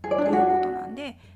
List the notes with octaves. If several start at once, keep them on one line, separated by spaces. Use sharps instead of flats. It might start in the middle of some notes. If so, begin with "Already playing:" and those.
G#4
D5
D4
G#4
F#4